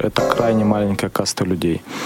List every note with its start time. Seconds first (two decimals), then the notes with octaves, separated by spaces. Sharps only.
0.18 D3 F3 G3 C4 C#4 E4
0.34 D#3 F#3